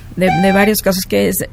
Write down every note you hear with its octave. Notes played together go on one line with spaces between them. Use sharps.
F#5
G5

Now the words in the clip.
de, de varios casos que es...